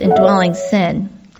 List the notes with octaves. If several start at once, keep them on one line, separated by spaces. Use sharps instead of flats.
A4
F#5
E5
C#5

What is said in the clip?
indwelling sin.